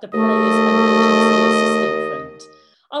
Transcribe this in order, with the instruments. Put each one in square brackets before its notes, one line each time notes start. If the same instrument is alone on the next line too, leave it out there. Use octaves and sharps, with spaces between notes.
[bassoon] D#2 [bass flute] A3 [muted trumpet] D#5